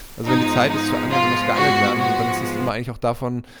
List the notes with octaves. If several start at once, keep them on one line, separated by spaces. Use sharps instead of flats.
G#2 F3 G#3 B3 D#4
D#4
F4
F#4
F#4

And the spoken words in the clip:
also wenn die Zeit ist zu angeln, dann muss geangelt werden und dann ist es immer eigentlich auch davon